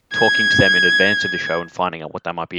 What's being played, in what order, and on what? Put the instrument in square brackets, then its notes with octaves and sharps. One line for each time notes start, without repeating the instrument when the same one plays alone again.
[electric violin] G#6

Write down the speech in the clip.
talking to them in advance of the show and finding out what they might be